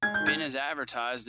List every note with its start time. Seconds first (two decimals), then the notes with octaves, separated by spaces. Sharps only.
0.02 G#3 G#6
0.14 G6
0.20 D#3
0.27 G#6